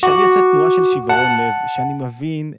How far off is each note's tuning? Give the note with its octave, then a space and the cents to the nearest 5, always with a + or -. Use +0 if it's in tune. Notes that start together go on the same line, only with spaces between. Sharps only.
F#4 +0 D6 +0
F#5 +0 A5 +0